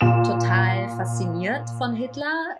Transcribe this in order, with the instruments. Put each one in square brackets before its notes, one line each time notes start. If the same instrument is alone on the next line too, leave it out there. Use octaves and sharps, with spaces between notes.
[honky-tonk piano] A#2 E7